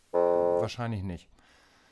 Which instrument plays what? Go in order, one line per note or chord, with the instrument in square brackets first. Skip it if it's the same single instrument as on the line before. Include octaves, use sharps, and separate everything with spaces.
[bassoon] F2